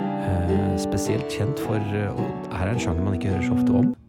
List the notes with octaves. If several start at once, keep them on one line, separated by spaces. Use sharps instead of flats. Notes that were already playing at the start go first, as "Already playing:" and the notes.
Already playing: C#3 E3 G3 D4
D3 G3 D4
D2 D3 A3 E4
C#3 E3 B3 E4
E2 D3 F#3 A3
F#2 E3 B3
B2 F#3 B3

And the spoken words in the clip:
Eh, spesielt kjent for eh, og Her er en sjanger man ikke hører så ofte om.